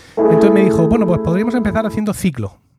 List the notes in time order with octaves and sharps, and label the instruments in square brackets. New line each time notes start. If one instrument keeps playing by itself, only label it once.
[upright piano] A3 E4 G#4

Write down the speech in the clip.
Entonces me dijo, bueno, pues podríamos empezar haciendo ciclo.